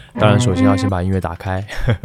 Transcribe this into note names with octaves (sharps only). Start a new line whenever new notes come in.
B2
C4